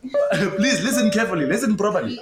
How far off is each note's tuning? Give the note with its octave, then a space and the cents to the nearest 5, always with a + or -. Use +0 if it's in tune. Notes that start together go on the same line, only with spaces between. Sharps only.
D5 -35
D5 +0